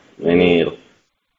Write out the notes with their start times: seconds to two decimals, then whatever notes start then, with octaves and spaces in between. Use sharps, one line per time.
0.22 G#3